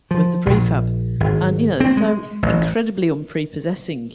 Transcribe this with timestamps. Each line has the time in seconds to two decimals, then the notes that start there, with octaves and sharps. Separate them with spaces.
0.11 F3
0.46 A#1
1.20 G#1
1.80 C4
1.97 G#3
2.43 A1